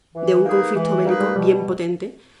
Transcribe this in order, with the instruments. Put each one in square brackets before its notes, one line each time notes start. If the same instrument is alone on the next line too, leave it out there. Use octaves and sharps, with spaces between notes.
[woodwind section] E3
A#3 D#4 G#4 B4
[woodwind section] E3 [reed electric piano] G#3
[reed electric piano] G3
[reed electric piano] G3 [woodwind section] A#3 D#4 G#4 B4
[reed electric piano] G3
[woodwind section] B2 [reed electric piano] G3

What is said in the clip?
de un conflicto bélico bien potente,